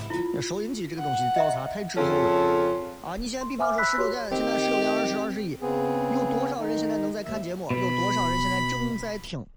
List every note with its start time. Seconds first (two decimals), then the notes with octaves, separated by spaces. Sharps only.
0.10 E4 F4
0.98 F#5
1.36 D#5 E5 A#5
1.97 F2 C#3 C#4 F4 A4
3.41 C6
3.59 C5 E5 G#5 D6 F6
3.78 B5 E6 F#6 B6
3.98 F#4 G4 C#5 C6
4.32 D#3 C4 G4
5.62 C#3 B3 C4 G#4
6.59 D#3 D#4
7.25 D#2 E5
7.71 B2 B5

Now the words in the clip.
收音机这个东西调查太滞后了啊！你现在比方说十九点，现在十九点二十二十一，有多少人现在能在看节目？有多少人现在正在听？